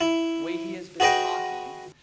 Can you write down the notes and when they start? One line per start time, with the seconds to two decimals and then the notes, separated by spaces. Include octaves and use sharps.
0.01 E4
1.00 F#4 G#4 B4 D#5 G5